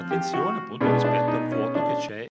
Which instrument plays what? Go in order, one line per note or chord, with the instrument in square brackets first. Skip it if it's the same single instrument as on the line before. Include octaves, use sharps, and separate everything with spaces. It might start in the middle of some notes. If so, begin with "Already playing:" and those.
Already playing: [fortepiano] F3 C4
G4
F#4
B2 G#3 B3 D4
D4
D#4
C#4
D4